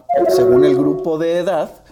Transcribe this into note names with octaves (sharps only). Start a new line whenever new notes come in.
F5
C#5
F4
E5
F#4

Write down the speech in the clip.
según el grupo de edad,